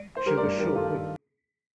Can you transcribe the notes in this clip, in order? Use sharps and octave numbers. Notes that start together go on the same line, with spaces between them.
C5
G3 G4 A#4
A#4 D5
G2
D#3 G4 A#4
G2 F4 A4
D#3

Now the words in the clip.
是个社会